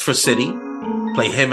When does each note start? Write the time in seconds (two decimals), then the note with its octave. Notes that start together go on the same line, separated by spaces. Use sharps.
0.24 A#3 B3 C#4 G#4
0.82 A3 A#3
1.07 A#5